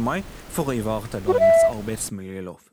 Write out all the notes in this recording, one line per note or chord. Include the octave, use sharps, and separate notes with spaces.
F#4
B4
E5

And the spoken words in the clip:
mai for å ivareta dagens arbeidsmiljølov.